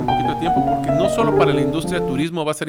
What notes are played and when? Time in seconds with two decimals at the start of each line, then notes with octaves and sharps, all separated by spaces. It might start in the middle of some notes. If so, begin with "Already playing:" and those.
Already playing: B2
0.08 G5
0.24 A#3 G#5
0.45 F#5
0.56 C#3
0.67 F5
0.88 A#3 E5
1.04 D#5
1.20 D3 A#4
1.32 G4
1.36 G#4
1.52 D4 A4
1.84 F3
1.94 A4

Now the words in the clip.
un poquito de tiempo porque no solo para la industria de turismo va a ser